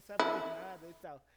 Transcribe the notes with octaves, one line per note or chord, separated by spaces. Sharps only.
E4